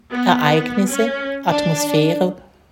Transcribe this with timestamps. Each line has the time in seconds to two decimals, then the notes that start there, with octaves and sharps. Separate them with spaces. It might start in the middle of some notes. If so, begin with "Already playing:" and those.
0.12 B3
0.90 C#4
1.49 D4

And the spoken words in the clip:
Ereignisse, Atmosphäre